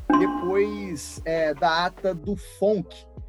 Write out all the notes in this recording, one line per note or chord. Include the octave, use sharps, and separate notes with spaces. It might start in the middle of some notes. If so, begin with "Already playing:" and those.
D4 C6